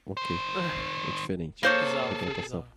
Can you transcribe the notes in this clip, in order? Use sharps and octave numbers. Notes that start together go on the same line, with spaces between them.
D#3 C5
A#3 G#4 A4 C5 C#5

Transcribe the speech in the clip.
Ok. É diferente. Bizarro, foi Retratação.